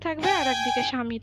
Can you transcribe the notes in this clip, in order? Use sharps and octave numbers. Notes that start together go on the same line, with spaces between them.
G5 G#5 D7